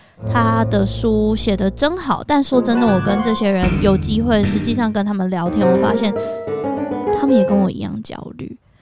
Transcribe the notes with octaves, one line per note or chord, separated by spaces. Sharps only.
F2 A2
A#1
A#2 F3 G#3
F#4 B4 A5
G#1 C#2 D6 F#6 G#6
F3 A#3 F#5 C#6
C6
G1 E2 A#2 D3
G2 A#2 D#3
D#2
C3
G3
A#3
E5
D3
C#4
D4
B3
G#4
C5
F2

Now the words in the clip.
他的书写得真好。但说真的，我跟这些人有机会，实际上跟他们聊天，我发现他们也跟我一样焦虑，